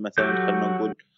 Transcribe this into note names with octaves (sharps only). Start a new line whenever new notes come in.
F#3 F#4 G4 A4 G6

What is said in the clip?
مثلا خلينا نقول